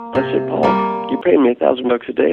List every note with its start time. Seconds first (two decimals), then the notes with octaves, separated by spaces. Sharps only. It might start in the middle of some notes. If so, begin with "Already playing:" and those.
Already playing: A#3
0.15 C3
0.63 G3 A#3